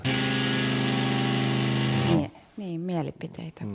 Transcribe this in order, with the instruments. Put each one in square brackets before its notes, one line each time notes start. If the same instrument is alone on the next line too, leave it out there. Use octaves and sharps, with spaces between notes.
[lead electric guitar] C3 G#3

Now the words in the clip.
Että. Joo. Mie- niin, mielipiteitä mm.